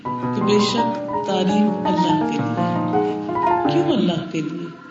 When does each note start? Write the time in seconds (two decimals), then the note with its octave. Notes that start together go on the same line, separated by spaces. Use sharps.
0.05 B2 B5
0.23 B2 B5
0.41 G3 C6
0.50 B5
0.59 G3 C6
0.69 B5
0.77 D4 A#5
0.96 D4
1.08 B5
1.13 G#3 A#5
1.31 G#3
1.49 D4 G#5
1.67 F#3
1.85 D#4 A5
1.97 A#5
2.04 D#4
2.09 A5
2.21 A#3 G#5
2.39 A#2
2.57 F3
2.75 D#4
2.93 G#3 F#5
3.11 G#3
3.29 F4
3.35 B5
3.43 A#5
3.47 F4 A5
3.57 G#5
3.65 D3 G5